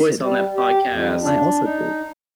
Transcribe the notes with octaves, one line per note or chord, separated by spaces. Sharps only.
G3
G4
F2
D4
D#4